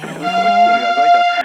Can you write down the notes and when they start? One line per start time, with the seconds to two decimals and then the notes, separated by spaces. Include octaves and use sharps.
0.19 F5